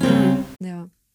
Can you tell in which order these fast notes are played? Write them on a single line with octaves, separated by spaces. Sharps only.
C#4 C4 C#3 G3